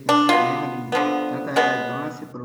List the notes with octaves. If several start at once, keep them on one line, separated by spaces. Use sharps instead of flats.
D4
B2 F#3 B3 F4
D3 F3 B3
B2 G#3 B3